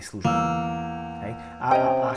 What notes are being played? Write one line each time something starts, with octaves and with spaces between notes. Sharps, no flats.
E2 A#3 E6
C3 C#4 D#5 G5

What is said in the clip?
služby. Hej? A, a, a